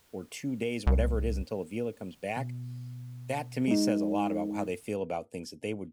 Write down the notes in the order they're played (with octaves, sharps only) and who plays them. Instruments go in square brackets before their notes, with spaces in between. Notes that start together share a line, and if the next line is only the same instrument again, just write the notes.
[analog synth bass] C2
[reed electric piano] B2
G#3 D#4